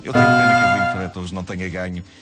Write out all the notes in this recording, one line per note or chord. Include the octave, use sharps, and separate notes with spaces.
B2 F5